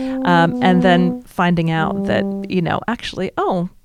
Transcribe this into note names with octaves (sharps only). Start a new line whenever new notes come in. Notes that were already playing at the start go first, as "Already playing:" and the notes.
Already playing: C4
B3
G3